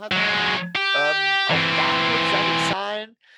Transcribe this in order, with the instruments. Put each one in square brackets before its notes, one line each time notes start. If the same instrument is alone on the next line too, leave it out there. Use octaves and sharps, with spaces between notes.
[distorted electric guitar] F#3 G#3
G4
E3 C4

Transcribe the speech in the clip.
hat. Ähm, auch da kurz seine Zahlen.